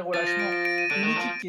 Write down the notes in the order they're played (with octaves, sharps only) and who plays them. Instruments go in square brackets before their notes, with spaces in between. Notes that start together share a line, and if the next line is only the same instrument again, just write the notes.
[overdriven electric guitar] F3 [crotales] A6
[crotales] A#6
D7
D7
D7
D#7
[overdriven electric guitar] D3 [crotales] D7
[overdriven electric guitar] D#3
F3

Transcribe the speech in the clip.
relâchement. Une équipe qui